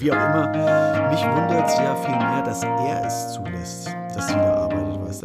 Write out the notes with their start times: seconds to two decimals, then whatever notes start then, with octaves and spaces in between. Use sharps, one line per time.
0.11 G#2 F4 G#4
0.54 D#3
0.67 C#4 F4
0.94 G#2 A#3 C#4
1.22 A#3 C#4
1.36 G3
1.51 A#3
1.59 G#3
1.68 A#3
1.78 F3 A#3
2.05 A#3
2.13 C4
2.20 F3 A#3 C#4
2.62 A#2 A#3
3.03 A#2
3.45 F3
3.86 F3
4.18 C#4
4.28 G2 G#3 C4
4.70 G2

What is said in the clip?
Wie auch immer, mich wundert es ja viel mehr, dass er es zulässt, dass sie da arbeitet, weißt